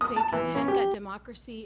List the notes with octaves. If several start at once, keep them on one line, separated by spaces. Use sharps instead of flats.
D#6
A5
E3
C#4
G4